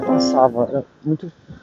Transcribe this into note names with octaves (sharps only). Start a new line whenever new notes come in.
C4 F4 G#4 C5 D5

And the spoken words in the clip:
passava, é muito